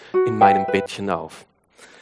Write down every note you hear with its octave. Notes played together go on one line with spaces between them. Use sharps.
F#4
B4 E5 G5
B4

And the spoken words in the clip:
in meinem Bettchen auf.